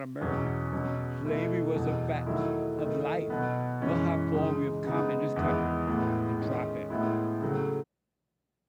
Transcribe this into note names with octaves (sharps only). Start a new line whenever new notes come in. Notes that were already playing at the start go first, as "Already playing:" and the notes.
E2 B2 F#3 C#4
B2 F#3 C#4
B2 A3 E4
E2 B2 F#3
D#3 F#3 A3 E4
D#3 A3 E4
B2 F#3 B3
F#2 E3 G#3 C#4
C#3 G#3 D#4
C#3 G#3 B3 D#4
E2 D#3 G#3 B3 E4
A2 G#3 B3 E4
D#3 G#3 C#4
A2 G#3 B3 E4
C#3 F#3 A3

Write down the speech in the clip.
America? Slavery was a fact of life. Look how far we have come in this country and drop it.